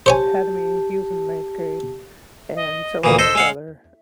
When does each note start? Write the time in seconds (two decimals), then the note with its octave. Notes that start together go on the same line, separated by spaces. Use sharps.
0.06 G4 C5 C#5 G#5 A5
2.56 D#5
3.04 D2 A#2 E3 D#6
3.19 A4 C5 D#5 E6
3.35 G#3 F5 F#5